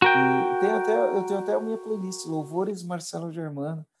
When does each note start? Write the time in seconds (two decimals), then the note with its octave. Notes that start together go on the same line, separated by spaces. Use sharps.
0.02 F#4 A#4 G5